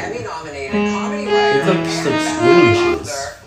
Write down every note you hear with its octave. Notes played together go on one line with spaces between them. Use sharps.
G#3
G#4
E3
D#4
F4